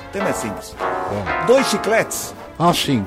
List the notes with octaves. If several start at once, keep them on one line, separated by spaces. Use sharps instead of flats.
F#2 G3 A3 E5
F#2 B2 D#3 F3 F#3
B3 C4 D#4 F4 E5
A3 A#3 C#4 F4 G#4 A4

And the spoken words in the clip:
O tema é simples. Dois chicletes. Ah, sim.